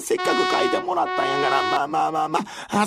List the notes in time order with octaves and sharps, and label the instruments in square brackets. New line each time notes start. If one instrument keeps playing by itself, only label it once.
[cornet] F#4
F#4